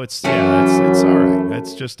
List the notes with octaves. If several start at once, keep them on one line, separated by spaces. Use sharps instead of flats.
F#2 E3 A3 C#4